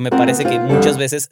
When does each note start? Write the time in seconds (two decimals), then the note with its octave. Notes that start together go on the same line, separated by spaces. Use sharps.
0.11 C4 F4 F#4 A#4
0.27 B3
0.45 F4 C5
0.69 F2 D3 G3 A4